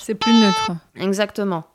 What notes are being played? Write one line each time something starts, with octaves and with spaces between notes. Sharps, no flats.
A4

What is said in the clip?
C'est plus neutre. Exactement.